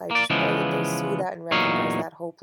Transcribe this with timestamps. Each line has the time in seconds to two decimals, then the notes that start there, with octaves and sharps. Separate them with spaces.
0.11 A#3 D5
0.30 C#3 E3 F3 G#3 B3
1.51 E2 A#2 F#3 D#4 C#5 F5